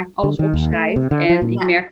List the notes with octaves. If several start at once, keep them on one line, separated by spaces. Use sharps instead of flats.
D3
D#3
D#2
A3
C3
D3
F3
A#2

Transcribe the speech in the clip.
ik alles opschrijf. En ik merk